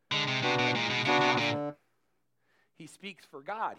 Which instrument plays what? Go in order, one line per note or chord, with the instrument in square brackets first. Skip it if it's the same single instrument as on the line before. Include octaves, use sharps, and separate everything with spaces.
[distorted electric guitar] D3 [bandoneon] G#3
[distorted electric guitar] C3
[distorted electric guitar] C3 [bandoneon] B3 D4 F#4 B4
[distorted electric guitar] B2
[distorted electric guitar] A#2 [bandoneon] G#3
[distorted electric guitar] B2
[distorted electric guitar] C#3 [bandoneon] B3 D4 F#4 B4
[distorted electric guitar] C3
[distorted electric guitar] A#2 [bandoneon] D3